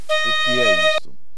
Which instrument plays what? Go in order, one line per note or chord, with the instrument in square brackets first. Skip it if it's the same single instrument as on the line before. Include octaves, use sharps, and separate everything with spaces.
[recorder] D#5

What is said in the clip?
o que é isto?